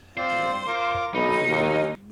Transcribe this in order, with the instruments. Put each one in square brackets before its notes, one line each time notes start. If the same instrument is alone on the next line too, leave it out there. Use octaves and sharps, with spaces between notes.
[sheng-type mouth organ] C4 F4 D5 [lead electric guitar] C5
[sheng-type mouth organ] F4 A#4 D6
[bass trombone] B1 [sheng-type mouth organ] B3 B4 [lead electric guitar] D#4
[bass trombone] D#2 [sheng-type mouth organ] A#4